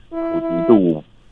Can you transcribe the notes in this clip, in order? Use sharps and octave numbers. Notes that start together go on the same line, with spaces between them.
E4
E4